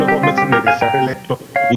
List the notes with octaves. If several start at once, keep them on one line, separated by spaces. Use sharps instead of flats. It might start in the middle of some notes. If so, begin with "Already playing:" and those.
Already playing: G3 C4
G4
F4
G4
G4 A#4
F5 G#5
G5 A#5
C#5 F5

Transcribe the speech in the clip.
los convencen de que sea reelecto y